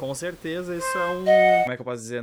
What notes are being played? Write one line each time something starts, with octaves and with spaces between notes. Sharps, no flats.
C5
D#5 F#5